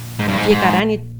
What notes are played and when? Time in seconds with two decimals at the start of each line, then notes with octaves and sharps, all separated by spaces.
0.19 G#2
0.28 G2
0.37 G#2
0.50 G#2